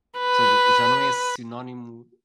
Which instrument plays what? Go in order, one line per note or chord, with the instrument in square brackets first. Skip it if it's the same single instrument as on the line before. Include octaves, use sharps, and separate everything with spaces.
[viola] B4